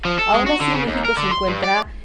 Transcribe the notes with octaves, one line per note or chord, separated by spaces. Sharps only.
F3
A4
G#3
F#4
D3
C#3
D#2
A#4
D3
C6
G2
D5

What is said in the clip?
Aún así, México se encuentra